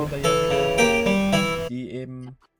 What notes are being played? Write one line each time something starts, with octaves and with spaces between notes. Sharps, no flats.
E3 A4 A5
C#3
A#3 G4 G5
G3
E3 E4 E5